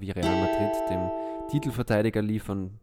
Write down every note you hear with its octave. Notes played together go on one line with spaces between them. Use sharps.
E4 G4 A4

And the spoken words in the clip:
wie Real Madrid, dem Titelverteidiger, liefern.